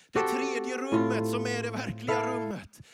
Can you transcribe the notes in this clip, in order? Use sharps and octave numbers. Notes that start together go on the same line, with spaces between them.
C4 F#4 G4 A4
A2 F4
E4 A4 F5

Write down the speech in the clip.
Det tredje rummet som är det verkliga rummet.